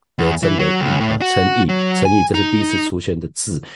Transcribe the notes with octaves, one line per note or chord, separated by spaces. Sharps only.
E2
E3
F#3
C#2
A2
F#4
F#3
G#5
D#4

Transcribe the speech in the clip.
得称为义哈，称义，称义，这是第一次出现的字。